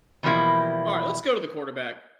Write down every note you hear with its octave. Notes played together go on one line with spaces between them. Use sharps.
B2 E3 F3 G3 A#3 E4